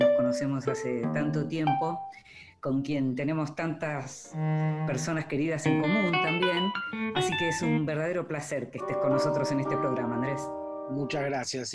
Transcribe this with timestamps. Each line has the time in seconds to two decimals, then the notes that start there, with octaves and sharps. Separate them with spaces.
0.01 D5
0.67 A4
1.03 D#2
1.67 G5
4.34 D#3
5.66 D#3
5.84 D4
6.13 F#4
6.27 A4
6.42 B4
6.57 B5
6.75 F6
6.93 A3
7.16 F#4
7.32 A5
7.63 A#3
8.78 G3 F#4 D5
9.10 G3 D#4 A#4 B5
9.64 D#4 G4 A#4 D#5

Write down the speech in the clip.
nos conocemos hace tanto tiempo, con quien tenemos tantas personas queridas en común también, así que es un verdadero placer que estés con nosotros en este programa, Andrés. Muchas gracias,